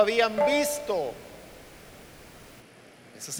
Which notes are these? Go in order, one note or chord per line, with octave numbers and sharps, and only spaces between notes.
D5 A5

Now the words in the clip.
habían visto. Esos